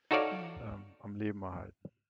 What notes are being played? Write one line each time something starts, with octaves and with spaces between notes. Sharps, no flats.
D#4 F#4 A4 C#5 D5 F5